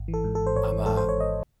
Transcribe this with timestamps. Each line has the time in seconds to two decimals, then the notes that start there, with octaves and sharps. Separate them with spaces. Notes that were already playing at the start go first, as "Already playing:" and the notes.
Already playing: G#1
0.08 E3
0.14 A4
0.24 G#2
0.35 A4
0.40 G#1
0.47 C5
0.56 G#1 C#5
0.72 E3
0.86 G#2 A4
0.97 C5
1.04 G#1 C#5
1.20 D#5